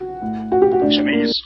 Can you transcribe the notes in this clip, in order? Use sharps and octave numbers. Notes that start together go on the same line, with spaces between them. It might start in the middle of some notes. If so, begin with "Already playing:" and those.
Already playing: F#4
A2
F#4
G4
F#4
A2 D4
A#3